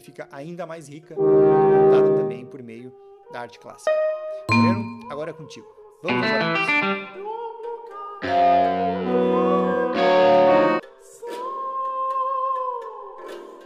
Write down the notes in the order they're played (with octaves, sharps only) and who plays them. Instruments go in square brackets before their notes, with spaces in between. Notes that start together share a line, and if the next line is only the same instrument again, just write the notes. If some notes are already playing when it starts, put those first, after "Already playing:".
[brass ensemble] C#2 D#3 G4
[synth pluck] D#5
[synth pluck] A2 [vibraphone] A#3 C6
[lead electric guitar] B2
A3
E3
G4
D4
G3
[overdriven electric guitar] F#2 [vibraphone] C5 F5
[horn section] B3 [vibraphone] E4 A#4 B4
[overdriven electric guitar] D2 C#5 [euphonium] F#3 [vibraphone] F5 D#6
[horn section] F3 D#4 F#4